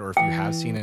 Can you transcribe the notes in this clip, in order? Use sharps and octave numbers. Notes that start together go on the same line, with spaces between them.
E3 G5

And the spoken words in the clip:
or if you have seen it,